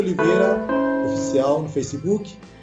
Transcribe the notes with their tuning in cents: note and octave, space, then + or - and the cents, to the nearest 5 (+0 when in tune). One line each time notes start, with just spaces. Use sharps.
A3 +0 F#4 +0 B4 +0
C#4 +0 E4 -40 C5 +0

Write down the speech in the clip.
Oliveira Oficial no Facebook,